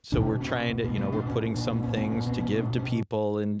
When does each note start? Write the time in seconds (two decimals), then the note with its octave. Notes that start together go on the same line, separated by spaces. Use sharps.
0.12 B2 D4
0.26 B2
0.40 B2 C#4
0.55 B2
0.69 B2
0.84 B2 A#3
0.98 B2 A3
1.12 B2 D4
1.26 A#2 C#4
1.41 A#2
1.54 A#2 D4
1.70 A#2
1.83 A#2 C#4
1.97 A#2 C4
2.11 A#2 C#4
2.26 A#2 C4
2.39 B2 C#4
2.54 B2
2.59 D4
2.69 B2
2.79 C#4
2.82 B2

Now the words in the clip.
So we're trying to, you know, we're putting some things to give to people in,